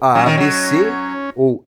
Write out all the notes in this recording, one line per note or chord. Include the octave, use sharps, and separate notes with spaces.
F#3 C#4
D#3
F#3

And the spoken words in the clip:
a ABC ou